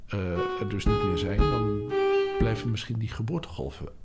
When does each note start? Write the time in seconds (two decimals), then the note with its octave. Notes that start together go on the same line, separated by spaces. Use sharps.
0.36 F#4
0.86 D4 G#4
1.39 D#4 G#4
1.90 G4
2.41 D4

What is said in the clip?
uh, er dus niet meer zijn, dan blijven misschien die geboortegolven